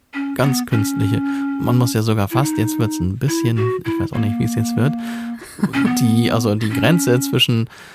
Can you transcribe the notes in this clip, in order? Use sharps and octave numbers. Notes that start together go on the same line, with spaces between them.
C#4
B3
C#4
E4
D#4
E4
F#4
E4
A#3
C#4
B3
C#4